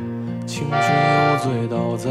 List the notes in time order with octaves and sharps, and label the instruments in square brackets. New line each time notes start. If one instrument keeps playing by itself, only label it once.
[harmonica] G4 D5 F5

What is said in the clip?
青春又醉倒在